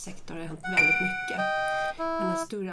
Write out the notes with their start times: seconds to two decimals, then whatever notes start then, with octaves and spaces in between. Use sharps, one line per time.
0.64 F#5
0.77 D7
1.38 D#5 G5
1.99 E4